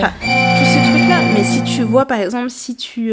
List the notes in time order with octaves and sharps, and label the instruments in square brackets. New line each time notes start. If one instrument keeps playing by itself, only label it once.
[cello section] A#2 F3 [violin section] C4 F#5 D7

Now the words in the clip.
enfin, tous ces trucs-là. Mais si tu vois, par exemple, si tu...